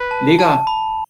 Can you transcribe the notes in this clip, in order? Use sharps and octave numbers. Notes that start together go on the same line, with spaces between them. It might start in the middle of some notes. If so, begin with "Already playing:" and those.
Already playing: B4
A5
A5
B5